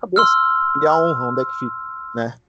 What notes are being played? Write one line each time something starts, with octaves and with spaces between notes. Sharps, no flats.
C6 E6 F6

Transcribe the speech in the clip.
cabeça. E a honra, onde é que fica? Né?